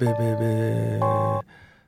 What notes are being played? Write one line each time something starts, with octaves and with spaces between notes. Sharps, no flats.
D5 A5
C#5 G5 G#5 C6 C#6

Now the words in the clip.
ב, ב